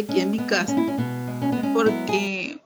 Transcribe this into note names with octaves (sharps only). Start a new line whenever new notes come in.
G#3 C#4
G#3 B3
G#3 C#4
E4
C#4
B2 B3
G#3
C#4
G#3 B3
C#4
F#3 B3 E4
G#4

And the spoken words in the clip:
aquí en mi casa, porque